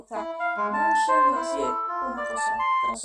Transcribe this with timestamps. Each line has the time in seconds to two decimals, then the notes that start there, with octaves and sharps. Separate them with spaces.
0.16 E4
0.40 F5
0.57 G#3
0.73 A5
1.08 C5
1.35 E4
1.62 A4
1.88 F4
2.17 D5
2.37 A5
2.59 C6